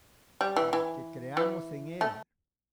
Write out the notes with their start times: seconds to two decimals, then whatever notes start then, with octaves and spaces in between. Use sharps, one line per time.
0.41 G3
0.56 E3
0.73 E3
1.37 E3
2.01 A3